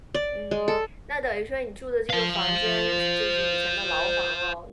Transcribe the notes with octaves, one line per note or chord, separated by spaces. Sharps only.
D5
G#3
A4
C5 F5